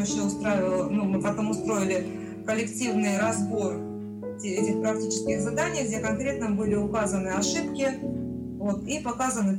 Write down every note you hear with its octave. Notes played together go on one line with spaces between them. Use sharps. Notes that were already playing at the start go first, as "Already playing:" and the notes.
Already playing: D2 C#3 G#3
D4
D2 D3 A3
C#4
D4
D2 C#3 E3
E4
F#4
E4
G#2 F#3 A3
A2 G#3
F#4
G#2 E3 G#3
G#4
G#2 G#3
B4
A2 E3 A3 A4
D2 D3 A3 C#5
E2 B2 G#3 B4
C#5
B4
G#4
C#2 C#3 F#3 A3 G#4
F#4
A2 F#3 A3 D4
C#4
D4
E2 B2 F#3 A3 C#4
C#2 B2 G#3